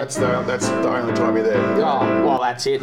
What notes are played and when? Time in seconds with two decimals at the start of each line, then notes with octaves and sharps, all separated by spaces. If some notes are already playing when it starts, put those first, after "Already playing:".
0.15 A1 A2 G3 D#4
0.61 A2 G3 C4 E4
1.08 A2 G3 C4 E4
1.54 A2 G3 C4 E4
2.01 A2 G3 C4 E4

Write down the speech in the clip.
that's the that's the only time you're there. you know. Oh, well, that's it.